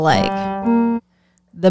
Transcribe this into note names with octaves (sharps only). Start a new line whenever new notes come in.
G3
A#3